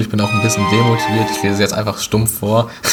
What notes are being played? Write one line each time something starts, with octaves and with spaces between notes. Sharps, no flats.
D#4 G4 D#6
C6
A5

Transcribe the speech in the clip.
Ich bin auch ein bisschen demotiviert. Ich lese jetzt einfach stumpf vor.